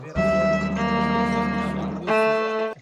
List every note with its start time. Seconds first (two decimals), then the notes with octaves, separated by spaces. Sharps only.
0.16 D#2 F#3 G3 E5
0.77 A#3
2.07 A3